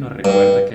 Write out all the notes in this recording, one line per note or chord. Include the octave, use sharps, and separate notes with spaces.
G2